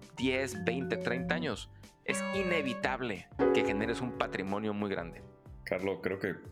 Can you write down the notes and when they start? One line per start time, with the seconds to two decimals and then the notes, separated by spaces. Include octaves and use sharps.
0.17 F#2
0.36 F#4
0.55 F3
0.66 F5
0.81 F#4
0.93 C#5
1.11 F3
1.29 B3
2.09 G3 C#5
3.39 C#4 F#4 G#4 B4 C#5